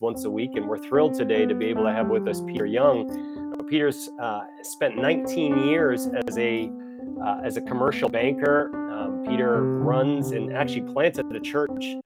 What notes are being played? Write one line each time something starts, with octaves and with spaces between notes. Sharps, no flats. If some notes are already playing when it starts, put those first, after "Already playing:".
C4
D4
C4
B3
A3
G3
F3
C4
C4
D4
D4
C4
C4
D4
C4
B3
A3
B3
C4
D4
C4
C4
A3
B3
C4
D4
D4
C4
A3
C3
D3
C3
B3
D4
D4
C4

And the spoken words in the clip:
once a week, and we're thrilled today to be able to have with us Peter Young. Now, Peter's uh, spent 19 years as a uh, as a commercial banker. Um, Peter runs and actually planted a church